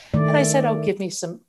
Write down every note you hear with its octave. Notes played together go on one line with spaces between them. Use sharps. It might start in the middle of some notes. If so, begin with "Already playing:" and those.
D#3 A3 D5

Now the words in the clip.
And I said, Oh, give me some.